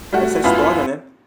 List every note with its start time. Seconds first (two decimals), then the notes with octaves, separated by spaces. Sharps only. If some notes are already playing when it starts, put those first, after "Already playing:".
0.13 G3 A3 F#4
0.44 F#2 B3 E4 F4 B5 F6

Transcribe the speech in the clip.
essa história, né,